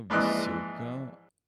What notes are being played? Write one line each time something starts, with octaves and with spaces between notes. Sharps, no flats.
A#1 G#2 E3 D5 D#5 F#6